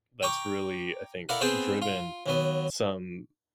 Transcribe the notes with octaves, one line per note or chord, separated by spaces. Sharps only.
G5 A#5 C#6 D6
E4 A4 A#4 D5 F5 F#5
B3 C4 G#4 C5 G5 A5
F4
D#2 F#3 B3